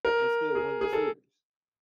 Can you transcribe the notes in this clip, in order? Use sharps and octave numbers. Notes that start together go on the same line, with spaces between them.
A#4
G#4
G#4
A4